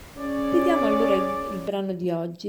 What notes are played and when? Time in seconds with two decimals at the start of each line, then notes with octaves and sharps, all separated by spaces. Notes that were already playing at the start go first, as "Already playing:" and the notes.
0.16 C#4 G#4 C#5 D5